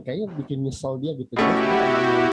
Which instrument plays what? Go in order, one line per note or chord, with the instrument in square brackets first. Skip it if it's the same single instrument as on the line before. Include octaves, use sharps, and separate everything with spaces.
[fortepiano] B2 A3 C#4 [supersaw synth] E4 F#4 G4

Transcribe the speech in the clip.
kayaknya bikin nyesel dia gitu cuma sebenarnya emang yang